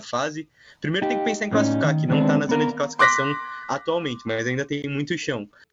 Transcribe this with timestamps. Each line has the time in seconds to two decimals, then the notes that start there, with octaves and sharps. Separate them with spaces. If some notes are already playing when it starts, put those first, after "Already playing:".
1.02 D#4 G4
1.51 A2 A#3 C4 C#4 D#4
1.84 D#3
2.09 D#3 G#3 B3 C4 D4
2.49 B3 A#4
2.99 C6 D6 F#6 A#6 B6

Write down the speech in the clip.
fase. Primeiro tem que pensar em classificar, que não tá na zona de classificação atualmente, mas ainda tem muito chão.